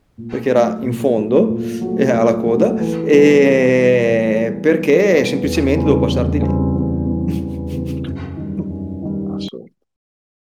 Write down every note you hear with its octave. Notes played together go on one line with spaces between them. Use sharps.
A#2
F#3 A3
A#2
F#3 A3
A#2
F#3 A3
A#2
F#3 A3
E3
G3 B3 E4 G#4
E3
G3 B3 E4 G#4
E3
G3 B3 E4 G#4
E3
G3 B3 E4 G#4
E2
C#3 E3 G3 C4
E2
C#3 E3 G3 C4
E2
C#3 E3 G3 C4
E2
C#3 E3 G3 C4
F#2
D#3 G3
F#2
D#3 G3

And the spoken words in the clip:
perché era in fondo eh, alla coda, e perché semplicemente dovevo passare di lì. Assolutamente.